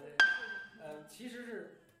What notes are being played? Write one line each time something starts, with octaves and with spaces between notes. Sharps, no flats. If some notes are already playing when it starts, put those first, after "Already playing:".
G6